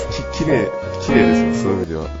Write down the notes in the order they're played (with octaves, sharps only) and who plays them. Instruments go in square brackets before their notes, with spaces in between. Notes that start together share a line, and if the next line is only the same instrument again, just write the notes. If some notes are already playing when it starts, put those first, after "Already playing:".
Already playing: [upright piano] A#4 C#5
A#4 C#5
[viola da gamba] A#3 [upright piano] G#4 C5
[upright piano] F#4 A#4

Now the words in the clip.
ききれい、きれいですよ、そういう意味では。